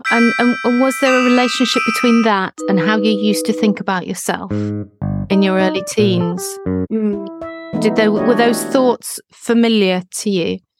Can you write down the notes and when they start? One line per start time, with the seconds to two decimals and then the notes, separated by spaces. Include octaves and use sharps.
0.05 E6 G6 B6 D7
1.06 D6 D#6 B6 E7 F7
1.74 E6 D7 D#7
2.58 D#4 B4
4.51 G#2
5.02 G1
5.31 D#4
5.60 D#4
5.76 D5
5.99 A#2
6.21 A4
6.38 G4
6.66 F#2
7.13 E4
7.42 E5
7.73 E3 G#3 A3 B3 D#4 E4
8.16 A3 D4 F#4 G4 C#5 D#5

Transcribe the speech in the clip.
And, and, and was there a relationship between that and how you used to think about yourself in your early teens? Mm. Did they, were those thoughts familiar to you?